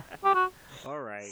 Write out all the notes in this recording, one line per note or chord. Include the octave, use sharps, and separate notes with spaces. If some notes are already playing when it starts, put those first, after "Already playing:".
G4
F#4